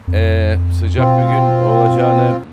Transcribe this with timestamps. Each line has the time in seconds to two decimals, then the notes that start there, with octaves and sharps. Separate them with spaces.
0.07 F2
0.98 B2 C4 F4